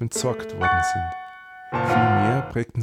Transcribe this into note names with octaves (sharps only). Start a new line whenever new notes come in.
A3
F#5 C#6 F#6 A6 C#7
F#1 A#2 A5
G1 D#2 F4 F#5 F6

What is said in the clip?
entsorgt worden sind. Vielmehr prägten